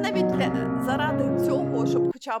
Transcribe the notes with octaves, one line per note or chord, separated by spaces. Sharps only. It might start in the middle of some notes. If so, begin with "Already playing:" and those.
Already playing: B2 D#4
F#3
C2
A#3
C3
G#2
C#4
F3
C#3
C#3
F3